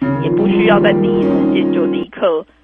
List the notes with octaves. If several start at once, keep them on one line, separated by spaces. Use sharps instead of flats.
C#3
D#3
F3
G3
F3 G#3
D#3 G3
G3 A#3
G3 A#3
F4
D#4
C#4
C4 D#4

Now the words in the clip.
也不需要在第一时间就立刻